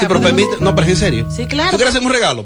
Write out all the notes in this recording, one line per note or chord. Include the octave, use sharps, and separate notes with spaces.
G#2 G#3 B3 C#4 F#4
A4 B4 B5 C6
D2 G2 D#3 D#5 C#6 F#6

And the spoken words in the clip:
Sí, pero permite, ir. no, pero es en serio. Sí, claro. ¿Tú quieres hacerme un regalo?